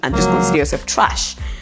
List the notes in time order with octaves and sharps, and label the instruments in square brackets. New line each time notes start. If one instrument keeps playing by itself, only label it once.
[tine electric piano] C#2 C#3 F3 G#3 [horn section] F#3 A#3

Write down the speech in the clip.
and just consider yourself trash